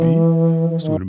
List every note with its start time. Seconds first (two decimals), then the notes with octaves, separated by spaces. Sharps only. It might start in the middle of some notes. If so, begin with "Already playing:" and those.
Already playing: E3
0.70 E3
0.80 D#3